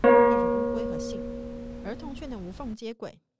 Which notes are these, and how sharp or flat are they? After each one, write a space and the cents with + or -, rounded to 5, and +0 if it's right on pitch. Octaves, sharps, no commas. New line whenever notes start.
A#3 +35 C#5 -30